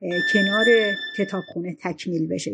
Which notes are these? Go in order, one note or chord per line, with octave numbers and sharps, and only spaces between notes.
A6